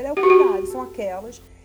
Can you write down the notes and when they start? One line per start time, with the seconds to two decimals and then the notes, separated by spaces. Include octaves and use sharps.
0.17 G4
0.23 F#4
0.30 G4